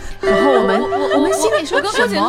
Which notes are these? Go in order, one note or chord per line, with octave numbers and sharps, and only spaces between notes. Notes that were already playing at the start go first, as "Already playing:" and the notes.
G4 E5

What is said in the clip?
然后我们我我们心里说什么？